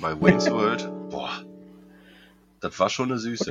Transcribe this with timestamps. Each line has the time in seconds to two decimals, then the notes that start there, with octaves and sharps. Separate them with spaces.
0.22 F#3 D4 E4 G#4 A4 D5